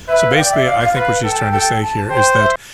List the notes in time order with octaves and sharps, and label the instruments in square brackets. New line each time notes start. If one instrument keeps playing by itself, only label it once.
[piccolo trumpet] B4 [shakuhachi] E5
[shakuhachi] F5
[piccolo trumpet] D5 [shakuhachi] G5
[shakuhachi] E5
F5
F5
[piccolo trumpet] B4 [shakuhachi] F5
[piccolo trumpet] A4 [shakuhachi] G5
[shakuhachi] A5
G5
[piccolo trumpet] A4 [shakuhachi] G5
[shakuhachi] A5
[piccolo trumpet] C5 [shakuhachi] G5
[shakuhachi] E5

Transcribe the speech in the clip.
So basically, I think what she's trying to say here is that